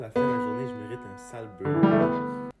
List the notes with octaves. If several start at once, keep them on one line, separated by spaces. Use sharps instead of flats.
B3
D3
E3
G3
A3
B3